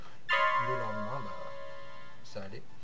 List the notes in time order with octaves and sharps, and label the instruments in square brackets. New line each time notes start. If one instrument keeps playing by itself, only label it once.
[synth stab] C#5 D#5 B5 C6 F6 A6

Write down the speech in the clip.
le lendemain, bah, ça allait.